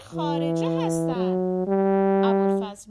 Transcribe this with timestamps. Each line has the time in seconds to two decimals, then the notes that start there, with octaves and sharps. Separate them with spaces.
0.14 E3
1.15 F#3
1.67 G3